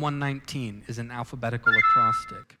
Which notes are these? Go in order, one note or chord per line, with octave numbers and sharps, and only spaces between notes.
F6
A6
C7
E6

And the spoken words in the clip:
119 is an alphabetical acrostic